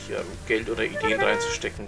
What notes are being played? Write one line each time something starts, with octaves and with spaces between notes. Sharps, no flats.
D5
A4
C#5
G4
A#4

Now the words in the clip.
ähm, Geld oder Ideen reinzustecken,